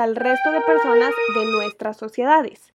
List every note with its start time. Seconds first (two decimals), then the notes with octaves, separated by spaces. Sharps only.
0.18 G5
0.51 A#4
1.09 D#6